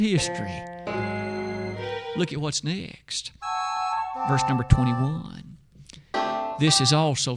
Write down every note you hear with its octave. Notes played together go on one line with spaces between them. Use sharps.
F3
G#1 F#3 G#3 C7
A#4 B4 G5
F#5 G#5 A5 C#6 E6
C4 F#5 A5 D6
C4 D5 A5
A3 C4 D4 G4
G4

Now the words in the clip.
history. Look at what's next. Verse number 21. This is also